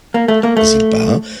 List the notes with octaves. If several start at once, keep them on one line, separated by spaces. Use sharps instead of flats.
A#3
A3
A#3
A3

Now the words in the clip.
Zilpa